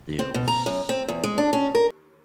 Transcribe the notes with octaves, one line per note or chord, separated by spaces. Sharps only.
C4
B2
A#5
F#2
C4
E2
G#3
D4
C#4
A#4